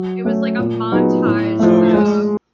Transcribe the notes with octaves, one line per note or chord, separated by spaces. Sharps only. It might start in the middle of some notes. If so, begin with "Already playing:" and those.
Already playing: F#3
A3 C#4
A#2
F#3 B3 D#4 G#4
A2
F3 A3
G#3